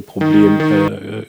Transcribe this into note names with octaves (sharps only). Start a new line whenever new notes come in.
D#3
D#3